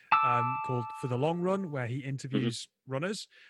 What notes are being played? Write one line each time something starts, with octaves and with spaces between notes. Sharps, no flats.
A5 D6 E6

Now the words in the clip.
um, called For the Long Run, where he interviews runners.